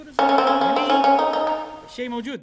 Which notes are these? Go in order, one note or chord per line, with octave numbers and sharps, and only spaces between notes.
C#4
C#4
C4
C#4
C#4
C4
C#4
C#4
D#4
D#4
D#4